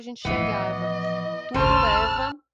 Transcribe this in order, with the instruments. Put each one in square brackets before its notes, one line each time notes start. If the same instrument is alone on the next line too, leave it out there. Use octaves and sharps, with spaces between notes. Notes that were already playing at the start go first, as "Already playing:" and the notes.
[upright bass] A2 F3 [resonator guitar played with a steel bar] E3 B3 [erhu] D#5
[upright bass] G#1 D2 [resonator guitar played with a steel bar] C#3 C5 [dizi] A5 [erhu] F6